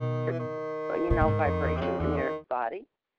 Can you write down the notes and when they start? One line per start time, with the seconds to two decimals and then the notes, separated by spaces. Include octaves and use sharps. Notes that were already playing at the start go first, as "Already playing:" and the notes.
Already playing: B2 D#3
0.31 E3
0.39 D#3
1.10 A#2 D#3
1.21 A2
1.28 G#2
1.46 F2
1.64 E2
1.76 C3
1.81 F2 C#3
2.00 E2 D3
2.17 D#3